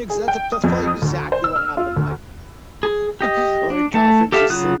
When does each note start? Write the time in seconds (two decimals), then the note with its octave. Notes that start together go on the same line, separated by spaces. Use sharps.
0.10 G#4
0.28 G5
0.52 D#6
0.64 F2
0.87 D#6
1.02 D2
1.32 C5
1.44 E6
1.56 F6
1.77 F4
1.96 D2
2.83 G#4
3.21 G4 D#5
3.70 D4
3.94 A3 A5
4.32 G4 A4 E5 F5
4.49 C#3 F#3 F4 D#6 F#6